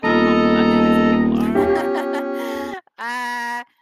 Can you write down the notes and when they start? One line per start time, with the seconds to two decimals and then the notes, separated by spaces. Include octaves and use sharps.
0.03 D#1 B3 F4 A4 D#5 A#5
1.55 C#4 G4